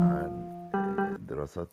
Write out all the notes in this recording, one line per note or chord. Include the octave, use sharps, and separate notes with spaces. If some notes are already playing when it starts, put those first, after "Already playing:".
Already playing: F3
G3
G3